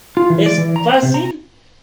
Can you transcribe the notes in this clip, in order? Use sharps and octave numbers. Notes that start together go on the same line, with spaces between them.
F4
E3
D5
E3
A#5
C5
C3
A#5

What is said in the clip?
es fácil,